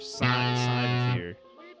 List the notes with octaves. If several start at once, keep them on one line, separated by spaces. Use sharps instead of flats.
B2